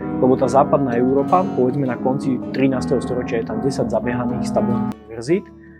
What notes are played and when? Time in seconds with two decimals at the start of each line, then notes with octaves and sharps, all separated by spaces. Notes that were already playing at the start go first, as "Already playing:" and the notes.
Already playing: D#3 G3 B3
0.11 D#3
0.37 G3 B3
0.64 C#3
0.90 F#3 A#3
1.16 C#3
1.42 F#3 A#3
1.68 D#3
1.94 G#3 C#4
2.21 D#3
2.47 G#3 C#4
2.72 E2
2.99 C#3 F#3 A3 C4
3.25 E2
3.51 C#3 F#3 A3 C4
3.78 C#2
4.03 B2 G#3
4.30 C#2
4.56 B2 G#3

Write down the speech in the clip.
lebo tá západná Európa, povedzme na konci 13. storočia je tam 10 zabehaných stabilných univerzít,